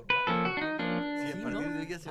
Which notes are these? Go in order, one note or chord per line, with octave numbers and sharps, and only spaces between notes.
B4
F3 A#3 C#4 A4
F#4
D4
D#4
F3 A#3 C#4 D4